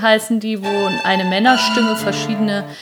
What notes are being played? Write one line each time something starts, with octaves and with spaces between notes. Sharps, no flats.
G4 C#5 D5 A5
A3 B5 F6 F#6
D3 G#4 E5 F5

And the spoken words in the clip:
heißen die, wo eine Männerstimme verschiedene